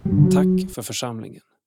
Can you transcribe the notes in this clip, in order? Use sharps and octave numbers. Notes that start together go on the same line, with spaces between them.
G3
G2
D3
F#3